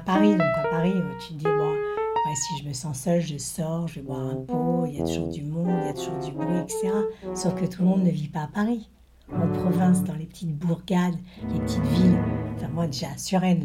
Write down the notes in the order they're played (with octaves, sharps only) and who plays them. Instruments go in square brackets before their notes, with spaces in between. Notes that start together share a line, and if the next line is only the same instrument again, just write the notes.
[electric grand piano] D#4
E5
A#4
G#4
A4
A#5
[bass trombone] C3
B3
E2
[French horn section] B3 C4 D4 G4 G#4
C3 F3 F#4
C#3 C4 D#4
A4
E2 F#3
D#3 G3 C4
[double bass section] G#2 D3 F#3
[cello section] D#2 A2 B3